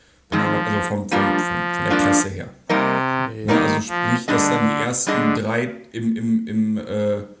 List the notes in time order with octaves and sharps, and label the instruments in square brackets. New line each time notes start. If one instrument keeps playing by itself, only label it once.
[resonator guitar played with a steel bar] G#2 D#3 G#3 C4 [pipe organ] F3
[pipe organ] F3 [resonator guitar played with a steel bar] G3 A#3 D4 F4
[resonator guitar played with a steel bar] G3 A#3 D4 F4
[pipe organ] C3 [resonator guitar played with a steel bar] G3 A#3 D#4 A#4 D#5
[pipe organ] D#3 [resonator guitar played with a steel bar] G3 A#3 D#4 A#4 D#5
[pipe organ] F3
[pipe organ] D3 [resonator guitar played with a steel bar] G3 D4 G#4 D#5
[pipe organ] D3 [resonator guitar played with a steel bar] G3 D4 G#4 D#5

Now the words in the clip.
Wenn man mal, also vom, vom, von, von der Klasse her. Nee. Ne, also sprich, dass dann die ersten drei im, im, im, äh,